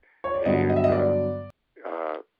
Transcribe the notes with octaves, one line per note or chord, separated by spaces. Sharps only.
C#5
D5
G2 D3 F#3 B3 D#5
D#5
E5
D#5
D5